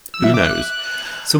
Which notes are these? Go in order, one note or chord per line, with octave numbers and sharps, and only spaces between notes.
E6
E5
D6
F#6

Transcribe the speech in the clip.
Who knows? So